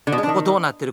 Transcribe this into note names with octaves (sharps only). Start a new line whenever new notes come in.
D3
B2
G#3
D4
D#3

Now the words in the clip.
ここどうなってる？